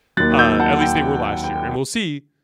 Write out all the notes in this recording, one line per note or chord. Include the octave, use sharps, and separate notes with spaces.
D#2 D#3 F#3 F#6 A6
E6 G6
F#5 A5
G5
G5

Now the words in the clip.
Uh, at least they were last year. And we'll see